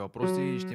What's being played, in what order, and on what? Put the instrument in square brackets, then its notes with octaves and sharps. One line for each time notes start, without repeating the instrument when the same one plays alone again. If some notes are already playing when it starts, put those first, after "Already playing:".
[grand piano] F#3